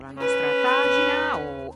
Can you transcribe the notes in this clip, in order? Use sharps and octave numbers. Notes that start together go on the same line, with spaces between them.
C#4 B4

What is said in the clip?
la nostra pagina o